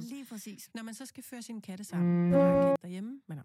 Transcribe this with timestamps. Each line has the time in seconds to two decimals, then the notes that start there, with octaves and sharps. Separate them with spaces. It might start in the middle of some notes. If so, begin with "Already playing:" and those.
1.92 F3
2.32 C#4